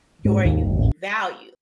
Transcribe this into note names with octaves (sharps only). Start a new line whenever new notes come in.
G#2
D#2
F#1
A1